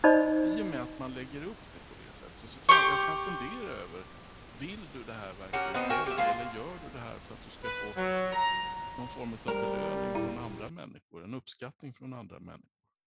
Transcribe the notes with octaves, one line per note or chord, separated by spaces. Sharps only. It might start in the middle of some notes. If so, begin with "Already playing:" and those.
D#4 C5 D5 D#5 B5
G4 C6 C#6
C#4 F#4 G4 A#4
B3 C4 D#4
F#4 A#4 G5 G#5
G4 E5
G#3 A#3 D4 F4
B4
F#3
A#5
G3 A#4
E2 A#2 E4